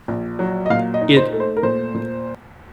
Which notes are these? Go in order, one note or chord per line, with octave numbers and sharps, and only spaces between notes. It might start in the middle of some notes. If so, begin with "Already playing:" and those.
A#1
F#3
D#5
A#2 F5
D#5
D#4
C5
A3
C5
A#4
A#2 C5
A#2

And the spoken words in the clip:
it